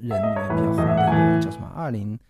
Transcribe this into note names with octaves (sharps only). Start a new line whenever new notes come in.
E5
D#5
C#5
A2 E3 B4
A2 E3 D#5
E5
F#5
A2 E3 G#5